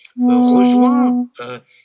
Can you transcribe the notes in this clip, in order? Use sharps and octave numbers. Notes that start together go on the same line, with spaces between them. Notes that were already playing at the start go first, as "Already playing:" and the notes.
B3